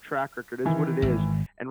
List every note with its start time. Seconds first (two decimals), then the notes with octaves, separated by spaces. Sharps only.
0.65 D#3 E3
1.02 G#1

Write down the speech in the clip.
track record is what it is. And